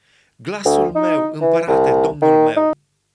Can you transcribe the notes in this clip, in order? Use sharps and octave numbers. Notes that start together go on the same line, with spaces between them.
D2
D#4
E3
C2
D#3
D#4